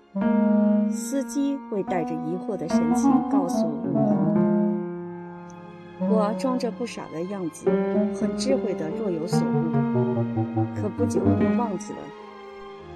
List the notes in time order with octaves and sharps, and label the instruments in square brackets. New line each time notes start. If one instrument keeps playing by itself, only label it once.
[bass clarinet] G3
[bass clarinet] G#3 [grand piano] A#3
[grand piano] B3
[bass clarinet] A3 [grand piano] A#3
[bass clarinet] B3
C#4
[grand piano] B3 [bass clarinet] C4
[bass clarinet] C#4
[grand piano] B3
[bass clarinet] A3 [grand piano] A#3
[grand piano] C#3
[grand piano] D3 [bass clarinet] A3
[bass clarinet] G#3
[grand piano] D#3 [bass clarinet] G3
[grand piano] E3 [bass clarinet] G#3
[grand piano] F3
[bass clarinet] F#3
G3
F#3
[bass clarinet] F#3 [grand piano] G3
[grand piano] G3 [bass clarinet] G#3
[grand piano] G#3
G3
A3
[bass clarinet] D#3 [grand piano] A#3
[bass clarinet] D3
[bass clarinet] C#3 [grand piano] A#3
[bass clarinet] B2
B2
A#2
A2
A2
G#2
[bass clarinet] G2 [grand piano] A#3
[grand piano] G3
[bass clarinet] G2 [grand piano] G#3
[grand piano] G#3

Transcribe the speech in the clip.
司机会带着疑惑的神情告诉路明。我装着不傻的样子，很智慧的若有所悟，可不久又忘记了。